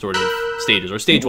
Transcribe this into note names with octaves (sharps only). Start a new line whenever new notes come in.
A#4 B5 E6 F#6 G6